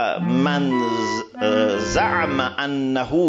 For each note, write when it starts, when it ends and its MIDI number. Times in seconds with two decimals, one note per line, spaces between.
0.17 0.67 53
0.71 1.19 64
0.71 1.19 66
0.71 1.19 83
1.35 1.66 59
1.73 2.49 41
1.73 2.49 44
1.73 2.49 55
1.73 2.49 65
1.73 2.49 72